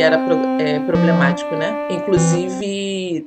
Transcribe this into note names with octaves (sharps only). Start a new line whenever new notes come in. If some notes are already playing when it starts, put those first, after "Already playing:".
Already playing: C4
F3 D4
E3 C4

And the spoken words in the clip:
era pro, é, problemático, né? Inclusive